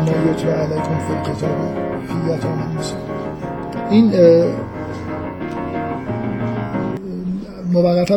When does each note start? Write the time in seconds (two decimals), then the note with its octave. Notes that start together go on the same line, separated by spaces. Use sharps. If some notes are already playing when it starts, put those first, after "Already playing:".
Already playing: D#2
0.10 C#3 F3 G#3
0.27 D#2
0.43 C#3 F3 G#3
0.59 F#1
0.76 F#2 D#3 A#3 D#4
0.92 F#1
1.09 F#2 D#3 A#3 D#4
1.26 G#2
1.42 F3 G#3 C#4 F4
1.58 G#2
1.75 F3 G#3 C#4 F4
1.92 C2
2.09 A#2 F#3 C#4
2.24 C2
2.42 A#2 F#3 C#4
2.58 D#2
2.75 D#3 G#3 C#4 F#4
2.91 D#2
3.07 D#3 G#3 C#4 F#4
3.24 D#2
3.42 C#3 F3 A#3
3.58 D#2
3.74 C#3 F3 A#3
3.91 A#2
4.07 G#3 C#4
4.24 A#2
4.40 G#3 C#4
4.58 F#1
4.74 F2 D#3
4.90 F#1
5.07 F2 D#3
5.24 F#2
5.40 D#3 A#3 F4
5.56 F#2
5.73 D#3 A#3 F4
5.90 C2
6.06 A#2 G#3
6.23 C2
6.40 A#2 G#3
6.56 C#2
6.72 C3 D#3 F#3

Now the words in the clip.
ما یتلا علیکم فی الکتاب فی یتام النساء. این موقتا